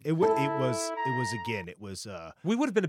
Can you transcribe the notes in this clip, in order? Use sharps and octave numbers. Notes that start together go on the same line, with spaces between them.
E4 A4
A#5